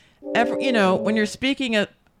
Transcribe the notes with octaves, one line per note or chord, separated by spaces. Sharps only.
D4 G4 C5
A2 G3 G#3 C#5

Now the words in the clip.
every you know when you're speaking a